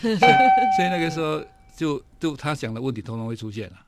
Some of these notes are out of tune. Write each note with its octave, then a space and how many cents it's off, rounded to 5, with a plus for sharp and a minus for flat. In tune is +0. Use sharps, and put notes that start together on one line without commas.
G5 -35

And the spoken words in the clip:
所以所以那个时候。就就他想的问题，通通会出现了。